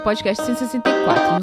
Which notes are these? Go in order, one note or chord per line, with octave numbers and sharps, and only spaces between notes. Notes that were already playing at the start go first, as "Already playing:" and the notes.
Already playing: D#4
D#4
C4 D#4 G4
F4
D#4 G4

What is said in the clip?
podcast 164. No